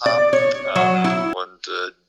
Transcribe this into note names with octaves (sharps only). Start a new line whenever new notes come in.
D5
C#5
F#3
E4